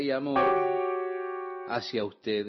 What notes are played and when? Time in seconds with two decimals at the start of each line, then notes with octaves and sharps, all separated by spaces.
0.36 F#4 G4 C#5 G5 D6